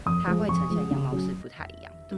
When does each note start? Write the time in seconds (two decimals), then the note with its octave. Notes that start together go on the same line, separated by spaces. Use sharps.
0.06 F2 D#6
0.27 F3 G#3
0.48 F2 C#6
0.70 F3 G#3
0.91 C#3
1.12 F#3 C#4